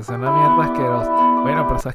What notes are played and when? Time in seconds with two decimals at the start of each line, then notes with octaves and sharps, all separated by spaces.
0.08 G4
0.26 E4
0.45 B3
0.63 D5
0.81 G4
1.00 E4
1.18 B3
1.37 D5
1.55 G4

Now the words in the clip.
es una mierda asquerosa. Bueno, pero sabes